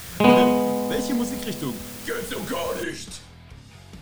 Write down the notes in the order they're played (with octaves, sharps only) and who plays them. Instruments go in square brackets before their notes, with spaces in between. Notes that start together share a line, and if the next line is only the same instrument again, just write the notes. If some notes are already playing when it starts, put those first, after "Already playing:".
[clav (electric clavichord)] G#3 B3